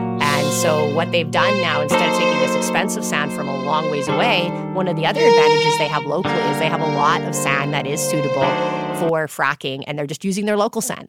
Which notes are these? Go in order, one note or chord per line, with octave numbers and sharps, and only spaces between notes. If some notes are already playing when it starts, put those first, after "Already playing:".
Already playing: A#2 F#3 A#3 F#4 A#4
C5
C5
F#3 A#3 D#4 A4 C5
C5
D#3 G3 D4 A4
A#4
D3 G3 A#3 A#4
A#4
C5
C5
D#3 F#3 A3 D4